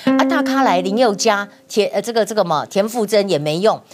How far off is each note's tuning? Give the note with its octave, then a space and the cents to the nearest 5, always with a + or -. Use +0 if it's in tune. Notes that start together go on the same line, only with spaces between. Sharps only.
C4 +30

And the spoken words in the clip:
啊，大咖来林宥嘉田呃这个这个嘛田馥甄也没用。